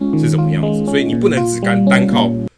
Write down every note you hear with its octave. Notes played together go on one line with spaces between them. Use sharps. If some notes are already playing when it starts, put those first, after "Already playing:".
Already playing: G#3 C#4 F4
D#3
F4
G#3
C#4
A#2
F4
G3
C#4
A#2